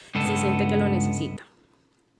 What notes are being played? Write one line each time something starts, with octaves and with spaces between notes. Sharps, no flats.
C#2 G2 B3 A4